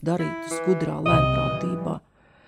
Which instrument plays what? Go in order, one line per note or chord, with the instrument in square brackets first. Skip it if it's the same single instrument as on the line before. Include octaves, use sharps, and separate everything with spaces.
[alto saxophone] E4
E3
[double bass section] C2 C3 [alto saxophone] D#5
[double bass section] E3 G3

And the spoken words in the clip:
darītus gudrā lēnprātībā.